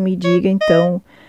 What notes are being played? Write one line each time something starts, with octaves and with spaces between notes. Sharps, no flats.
C#5
D#5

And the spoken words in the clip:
me diga, então,